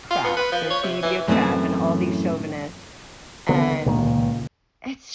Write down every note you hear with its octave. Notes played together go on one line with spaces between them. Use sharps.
F4
B3
B4
F3
C#5
C3
E3
F#2 A2 E3 C4
D3 B3
C#2 A#2 D#3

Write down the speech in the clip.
crap, this media crap and all these chauvinists and it's